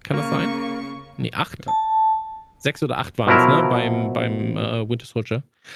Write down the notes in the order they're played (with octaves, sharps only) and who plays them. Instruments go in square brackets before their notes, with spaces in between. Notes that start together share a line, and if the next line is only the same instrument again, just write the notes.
[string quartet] C#3 C#6 [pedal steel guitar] A#3
[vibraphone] A5
[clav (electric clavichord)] B2 F3 F#3 E4 A#4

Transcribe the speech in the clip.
Kann das sein? Nee, acht. Ja. Sechs oder acht waren es, ne? Beim, beim äh, Winter Soldier.